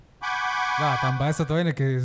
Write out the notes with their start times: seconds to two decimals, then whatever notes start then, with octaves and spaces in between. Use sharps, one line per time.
0.22 F#5 G#5 B5 C#6 D6 G6